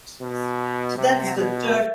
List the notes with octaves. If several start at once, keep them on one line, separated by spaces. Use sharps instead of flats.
B2
C3
B2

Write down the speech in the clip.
of stress. So that's yeah. the third